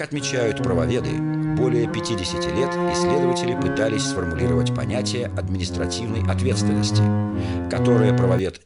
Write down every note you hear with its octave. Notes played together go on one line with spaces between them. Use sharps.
C#3
B2
D#3
F3
F3
C#3
C#3
B2
G#2
F#2
F2
F#2
G#2
G#2
F2
B2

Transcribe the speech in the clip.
отмечают правоведы, более 50 лет исследователи пытались сформулировать понятие административной ответственности– которое правовед